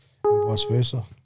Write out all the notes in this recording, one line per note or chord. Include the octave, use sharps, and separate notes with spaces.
G#4